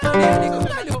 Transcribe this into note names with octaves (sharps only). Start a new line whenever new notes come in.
D4
G3
F3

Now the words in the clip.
Dale, dale, cortalo.